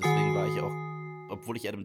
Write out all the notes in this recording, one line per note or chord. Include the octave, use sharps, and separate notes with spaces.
D#3 F#4 G#5 D#6 C7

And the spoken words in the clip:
deswegen war ich auch, obwohl ich Adam